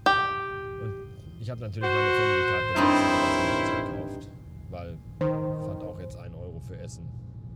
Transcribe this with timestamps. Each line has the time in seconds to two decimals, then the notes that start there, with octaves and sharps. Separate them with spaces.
0.06 G4
1.82 F#4 C5
2.76 G2 D#3 C4 C#4 D#4 E4
5.21 C#2 D#3 C5